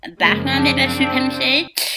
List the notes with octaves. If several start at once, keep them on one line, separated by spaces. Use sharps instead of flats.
F#2 C#3 F3 G#3 A#3
C4 D4
C4 D4